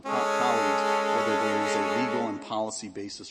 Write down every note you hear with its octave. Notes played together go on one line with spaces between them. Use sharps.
G#3 C#4 A4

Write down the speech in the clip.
po- colleagues whether there is a legal and policy basis